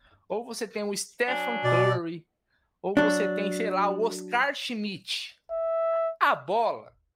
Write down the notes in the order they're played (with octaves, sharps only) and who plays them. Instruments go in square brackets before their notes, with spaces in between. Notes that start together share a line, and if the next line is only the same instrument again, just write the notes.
[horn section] F#3 D4 G#5
[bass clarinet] B2 [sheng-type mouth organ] D5
[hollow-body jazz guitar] F#3 D4
[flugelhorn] E5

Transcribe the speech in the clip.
ou você tem o Stephen Curry, ou você tem, sei lá, o Oscar Schmidt. A bola